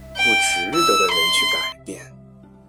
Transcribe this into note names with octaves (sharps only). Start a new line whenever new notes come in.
G5
E6
C6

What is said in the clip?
不值得的人去改变，